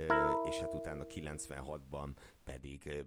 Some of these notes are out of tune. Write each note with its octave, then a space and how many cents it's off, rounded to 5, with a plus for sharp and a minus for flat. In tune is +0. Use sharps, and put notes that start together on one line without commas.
E4 +0 A#4 -5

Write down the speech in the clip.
és hát utána 96-ban pedig,